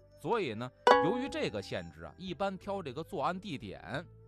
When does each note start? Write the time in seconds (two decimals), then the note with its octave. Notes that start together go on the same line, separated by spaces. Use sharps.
0.87 C#4 B4